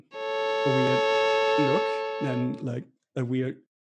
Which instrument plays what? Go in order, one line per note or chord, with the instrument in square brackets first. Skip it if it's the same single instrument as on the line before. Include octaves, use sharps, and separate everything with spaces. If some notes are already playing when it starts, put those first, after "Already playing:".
[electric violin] A4 C#5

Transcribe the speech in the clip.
a weird look and like a weird